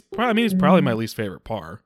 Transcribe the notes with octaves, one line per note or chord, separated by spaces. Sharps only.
G4
F#3